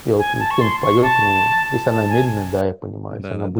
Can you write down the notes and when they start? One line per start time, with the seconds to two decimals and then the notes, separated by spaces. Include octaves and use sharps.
0.18 G#5
0.39 A5
0.51 C#6
0.61 C6
0.83 C#6
1.03 A5
1.88 A5
2.09 G#5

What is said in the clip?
И вот кто-нибудь поет, ну, если она медленная, да, я понимаю, если она Да-да-да.